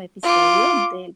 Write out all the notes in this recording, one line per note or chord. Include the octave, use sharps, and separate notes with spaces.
F4 D6